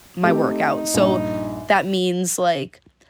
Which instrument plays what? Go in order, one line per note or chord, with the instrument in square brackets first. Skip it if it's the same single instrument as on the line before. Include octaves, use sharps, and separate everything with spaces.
[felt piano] A3 C4 G4 [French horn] D#4
[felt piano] A#1 G2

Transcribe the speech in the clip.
my workout. So that means like